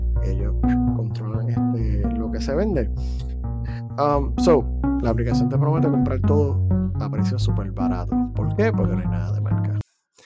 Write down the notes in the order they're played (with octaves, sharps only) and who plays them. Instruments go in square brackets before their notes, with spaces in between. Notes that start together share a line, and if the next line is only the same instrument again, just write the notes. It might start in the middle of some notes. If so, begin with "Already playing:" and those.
Already playing: [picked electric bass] A#1
A#2
A#1
A#2 B3
A#2
A#2
A#2
A#2 B3
B1
B1 A#3
B1
B1
B1
B1
B1
A#2
A#2
A#2
B1
B1 B3
B1
B1 C#4
A#2
C#3 B3
C#3
C#3 B3
C#4
B3
F#1
F#2 G#3
F#2
F#1 F#3
C#3
G#2 F#3
G#1
F3
G#1
B3
G#1
G#1 B3
G#2
D#3
G#2
F#3
G#1 F3
F#3
G#2 F3
G#2
G#2 F3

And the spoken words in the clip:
Ellos controlan este, lo que se vende. Um, so, la aplicación te promete comprar todo a precios súper baratos. ¿Por qué? Porque no hay nada de marca.